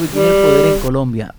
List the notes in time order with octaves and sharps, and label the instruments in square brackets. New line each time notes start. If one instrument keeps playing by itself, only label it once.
[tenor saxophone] G3